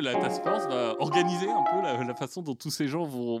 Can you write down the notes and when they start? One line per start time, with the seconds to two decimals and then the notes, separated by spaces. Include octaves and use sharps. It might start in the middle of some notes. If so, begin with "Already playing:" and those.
0.14 F#3 G#3 C4 D4 F4
0.46 G4 C#5 D#5
1.11 D4 F4 G5 C6
1.45 E4 G#5
1.66 E5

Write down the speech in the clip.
La task force va organiser un peu la, la façon dont tous ces gens vont,